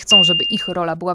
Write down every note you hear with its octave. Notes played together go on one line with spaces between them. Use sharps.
F7